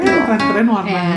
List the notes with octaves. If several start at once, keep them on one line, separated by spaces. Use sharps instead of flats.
E4
C#4